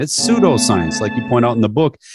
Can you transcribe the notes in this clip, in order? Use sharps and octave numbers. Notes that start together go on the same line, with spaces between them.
C#3 A3 B3 A5